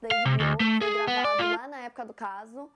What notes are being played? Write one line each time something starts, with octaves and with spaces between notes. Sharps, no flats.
F5
C3
D2
A3
G#4
B3
D5
F4